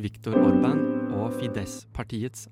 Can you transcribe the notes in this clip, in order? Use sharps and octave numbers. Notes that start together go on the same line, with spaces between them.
F#3 B3 C4 D4 G4 C5